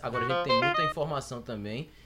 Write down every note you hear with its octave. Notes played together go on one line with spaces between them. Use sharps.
F#4
F3
C5
F4
D#5